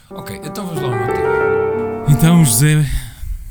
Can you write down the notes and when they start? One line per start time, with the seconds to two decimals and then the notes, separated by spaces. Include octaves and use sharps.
0.11 G3
0.43 G3
0.75 C2 F#4
0.92 G4
1.08 C2 A4
1.25 A#4
1.41 G2 A4
1.73 A#3
2.06 A#3